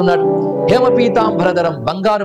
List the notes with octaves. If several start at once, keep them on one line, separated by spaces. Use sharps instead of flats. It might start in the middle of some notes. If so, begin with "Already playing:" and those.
Already playing: G4
C#3 E3 G3 D4
C#3 G3 C#4 B4
F#2 C#3 G3
G2 D3 F#3 E4